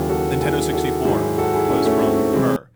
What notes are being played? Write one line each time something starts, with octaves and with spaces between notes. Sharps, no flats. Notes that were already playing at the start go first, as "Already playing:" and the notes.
Already playing: D#2 C#3 F#3 E4 G#4
F#4 A4
E4 G#4
F#4 A4
G#2 D#3 F#3 E4 G#4
E4 G#4
F#4 A4
E4 G#4
C#4 E4
A3 C#4
C4
C4
C3 E3 G#3 C4